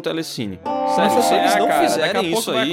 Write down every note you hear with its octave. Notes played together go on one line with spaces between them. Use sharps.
C4 D4
D#4 F5
G2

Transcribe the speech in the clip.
Telecine. Sério, se eles sonhar, não cara. fizerem Daqui a pouco isso vai aí.